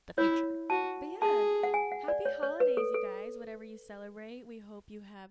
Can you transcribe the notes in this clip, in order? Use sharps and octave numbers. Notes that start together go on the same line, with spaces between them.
E4 C#5
F#4 A5
G#4 A5
F#5
G#5
F#5
D5
C#5
C#5
B4
A4
A4